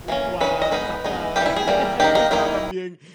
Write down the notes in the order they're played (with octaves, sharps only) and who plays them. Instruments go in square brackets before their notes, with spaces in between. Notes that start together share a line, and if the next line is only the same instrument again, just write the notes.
[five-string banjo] E3 A#3 C#4
E3 A#3 C#4 B4
D#5
G#3 B3 D#4 B4
G#3 B3 D#4
E3 G3 A#3 G4
E4
G#4
E3 G3 A#3
D#3 A#3 D#4 G4
D#4
D#3 A#3 D#4 E4